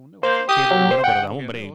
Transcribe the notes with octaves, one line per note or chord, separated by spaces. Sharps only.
A#3 C5
G4 D#6
F#3
C5
F#5 G5